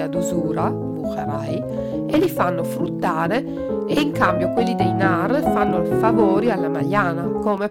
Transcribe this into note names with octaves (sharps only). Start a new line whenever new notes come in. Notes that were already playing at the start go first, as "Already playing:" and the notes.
Already playing: C#4
A3 C#5
C5
E3
A4
A2 G#4
C4
G#3 E5
F#5
A2
E5
C3 D#5
C5
A3
C#5
D#3 C#5
C3
C3 C#5
A3 C5
E3
C#4
E3
C#4
C5
G#3 A4
E3
A2 C5
D#5
C4
E5
F#3 F#5
A2 F#5
E3
C4
E5
G#3 F#5
F#5
E3
C5
C3 F#4
E4
G#3
E4
E3 F#4
C#4 G#4
C#3
C#4
G#3 A4
G#4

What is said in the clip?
ad usura, Wucherei, e li fanno fruttare e in cambio quelli dei NAR fanno favori alla Magliana, come